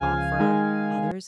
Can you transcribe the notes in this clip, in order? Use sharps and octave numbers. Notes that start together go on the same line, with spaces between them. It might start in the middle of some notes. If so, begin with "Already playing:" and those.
Already playing: C#2 C#3 F3 F5 G#5
D#3 G#3